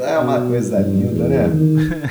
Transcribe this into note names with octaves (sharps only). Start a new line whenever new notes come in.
B2
G2
E2
D#3